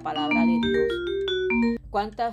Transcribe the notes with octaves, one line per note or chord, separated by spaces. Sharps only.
D4
A#3
G4
A#4
F4
G4
F#4
A#3
A#4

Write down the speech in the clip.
palabra de Dios. Cuánta